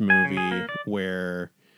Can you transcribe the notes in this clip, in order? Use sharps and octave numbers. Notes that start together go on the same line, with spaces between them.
G#5
C#3
G#4
A#3
D5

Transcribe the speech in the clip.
movie where